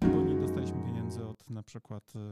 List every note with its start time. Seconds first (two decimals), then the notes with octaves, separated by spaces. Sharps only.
0.02 F#2 F3 G#3 C#4 D#4 F#4